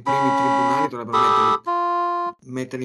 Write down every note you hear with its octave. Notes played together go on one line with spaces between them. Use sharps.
C#4 B5
G4 A4 B5 D#6
F4